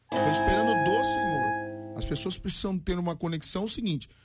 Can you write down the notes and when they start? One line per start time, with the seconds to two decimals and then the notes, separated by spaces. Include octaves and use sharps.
0.12 G#2 C4 E4 G#5